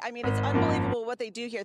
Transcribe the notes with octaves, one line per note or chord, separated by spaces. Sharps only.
G#1
F#2 F3 A#3